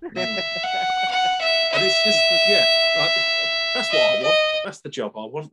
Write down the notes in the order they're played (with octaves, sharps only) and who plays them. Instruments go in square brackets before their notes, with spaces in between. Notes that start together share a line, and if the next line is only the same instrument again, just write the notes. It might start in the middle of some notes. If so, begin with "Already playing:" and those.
[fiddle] E5
F#5
F#5
E5
E5
D#5
D#5